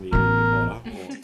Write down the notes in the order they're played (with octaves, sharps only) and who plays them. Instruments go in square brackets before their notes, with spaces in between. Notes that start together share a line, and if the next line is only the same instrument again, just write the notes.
[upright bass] A1 B3 [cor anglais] A#4